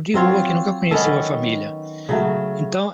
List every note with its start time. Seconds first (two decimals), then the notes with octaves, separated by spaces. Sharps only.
0.14 F#3 C4 F4 C#5
0.91 D#3 B3 C#4 A4
2.09 C#3 F#3 A3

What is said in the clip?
de rua que nunca conheceu a família. Então,